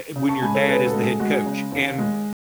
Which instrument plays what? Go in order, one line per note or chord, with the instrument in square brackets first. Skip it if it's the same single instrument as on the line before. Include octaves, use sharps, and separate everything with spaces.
[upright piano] C#3
A5 C#6
G#3 G#5 B5
A4 C#5
C#3 G#4 B4
F#4 A4
G#3
G#4
G#3 F#4
G#4
C#3
D#2
G#3